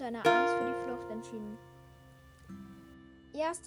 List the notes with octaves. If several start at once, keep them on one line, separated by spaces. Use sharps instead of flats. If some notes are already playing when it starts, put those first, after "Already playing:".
F4 A#4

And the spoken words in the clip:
seiner Angst für die Flucht entschieden. Erst